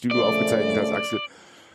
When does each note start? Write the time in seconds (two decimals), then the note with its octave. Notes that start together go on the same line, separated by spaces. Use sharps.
0.11 A#1 C#3 A3 D5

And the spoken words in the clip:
die du aufgezeichnet hast, Axel,